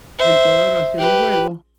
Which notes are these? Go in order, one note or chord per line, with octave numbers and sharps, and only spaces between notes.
C5 E5
G4 B4